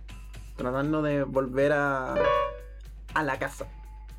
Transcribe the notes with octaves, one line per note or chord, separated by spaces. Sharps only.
B4 C#5 D5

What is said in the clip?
Tratando de volver a, a la casa.